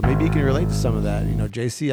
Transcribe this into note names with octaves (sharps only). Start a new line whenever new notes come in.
G#1